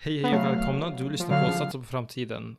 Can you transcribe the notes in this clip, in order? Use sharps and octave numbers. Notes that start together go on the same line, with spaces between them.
B3
F#3 A3 F5
F3
D3 F#3 F5
C#3 F3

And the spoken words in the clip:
Hej hej och välkomna, du lyssnar på Satsa på framtiden.